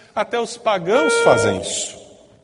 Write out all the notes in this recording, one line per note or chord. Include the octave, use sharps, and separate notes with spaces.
A#4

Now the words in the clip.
Até os pagãos fazem isso.